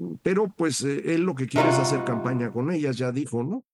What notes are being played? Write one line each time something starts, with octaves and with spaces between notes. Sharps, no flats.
C3 G3 D#4 F4 F#4